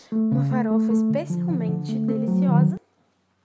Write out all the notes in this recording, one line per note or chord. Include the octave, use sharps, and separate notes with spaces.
A3
C#3
A3
A3
A3
D3
F3
D3
D3
A3
C4
F#3
D#3